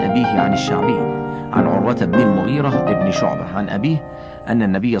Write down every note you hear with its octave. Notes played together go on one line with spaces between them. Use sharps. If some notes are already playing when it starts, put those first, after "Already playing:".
Already playing: A#2 F3 G#3 C4 A#4 G5
F5
G5
C3 D#3 G#3 C4 F5
F5
G#4
A#4
D3 G3 A#3
A#2 G#3 C4
D#3 G#3 C4 C5
D3 F3 C4 D5
D#5
D5
D#5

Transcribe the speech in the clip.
أبيه عن الشعبي عن عروة بن المغيرة ابن شعبة عن أبيه أن النبي